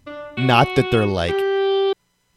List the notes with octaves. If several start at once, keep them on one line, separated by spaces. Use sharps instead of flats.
D4
F#4
G4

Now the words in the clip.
not that they're like